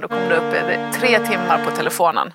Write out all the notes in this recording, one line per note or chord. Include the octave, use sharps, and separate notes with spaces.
D3 A#3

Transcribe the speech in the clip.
Då kom det upp eh, det- tre timmar på telefonen.